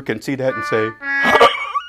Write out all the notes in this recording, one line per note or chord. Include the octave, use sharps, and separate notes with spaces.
D4
C#4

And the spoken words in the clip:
can see that and say,